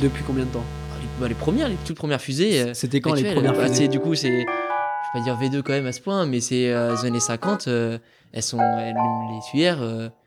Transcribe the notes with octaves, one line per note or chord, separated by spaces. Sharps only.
C#2 D3
D4 E4 G4 D5 F#5
E4 F4 A6 C7
D5 F#5 G5 D6 G#6 D7
G#5 B5 F#6
C#7
A4
F#4 D#5 D6
G#4
C#4 G#4 B4
B4 D5 F#5 G5
D#5 F#5 G#5 A5 C6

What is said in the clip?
Depuis combien de temps? Ah, les, bah, les premières, les toutes premières fusées. C'était quand les premières bah, fusées? Du coup, c'est. Je vais pas dire V2 quand même à ce point, mais c'est les années 50. Elles sont. elles- les tuyères, euh,